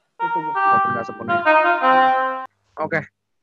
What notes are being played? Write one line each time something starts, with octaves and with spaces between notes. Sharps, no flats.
A#4
G4
F4
D#4
F4
C4